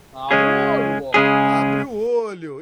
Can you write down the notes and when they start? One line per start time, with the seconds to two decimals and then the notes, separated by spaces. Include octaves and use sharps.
0.31 C#3 G#3 C#4 G#4
1.14 C#3 G#3 C#4 G#4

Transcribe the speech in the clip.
Abre o olho, bosta. Abre o olho.